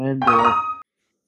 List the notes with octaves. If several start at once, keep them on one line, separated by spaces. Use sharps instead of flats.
G5
D#6
C#6
A#5
D#6